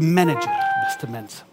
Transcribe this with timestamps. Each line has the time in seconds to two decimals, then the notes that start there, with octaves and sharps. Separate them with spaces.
0.23 A#4
0.35 F4
0.46 G#5
0.58 G5